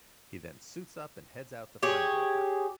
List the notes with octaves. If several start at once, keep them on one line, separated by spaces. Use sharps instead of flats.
G4 G#4 C#5